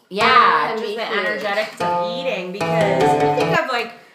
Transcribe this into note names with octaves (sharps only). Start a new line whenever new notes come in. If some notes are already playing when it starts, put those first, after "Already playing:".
A#3
F3
E3
C3
D3
D3
E3